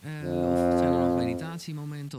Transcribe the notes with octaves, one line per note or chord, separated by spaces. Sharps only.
F2